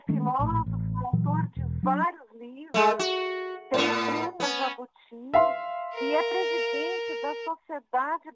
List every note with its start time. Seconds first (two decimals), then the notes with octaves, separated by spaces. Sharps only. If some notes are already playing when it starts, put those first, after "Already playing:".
0.09 D#3 G#3 A3 C#4
0.39 A#1 A2
0.66 A1
1.13 A#2 E3 F#3
1.57 E1
1.83 F#3 D4
2.74 G#3 A3
2.99 F#4
3.74 A2 B3
4.40 B3 C#4
5.34 E5 F5 C6
5.94 A#4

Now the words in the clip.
filósofo, autor de vários livros, tem o prêmio Jabuti e é presidente da Sociedade